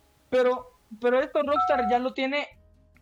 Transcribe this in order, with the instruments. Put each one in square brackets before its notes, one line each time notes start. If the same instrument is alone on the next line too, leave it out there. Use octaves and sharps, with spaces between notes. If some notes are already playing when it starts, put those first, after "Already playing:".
[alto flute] F#5 [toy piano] E6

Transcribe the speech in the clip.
Pero, pero esto Rockstar ya lo tiene,